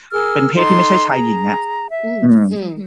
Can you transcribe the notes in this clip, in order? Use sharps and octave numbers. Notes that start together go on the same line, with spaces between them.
G#4 A#4 E6 F6
D#4 A4 C6
G#4 A#5
E5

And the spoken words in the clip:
เป็นเพศที่ไม่ใช่ชายหญิงอะ่ะอืมอืมอืม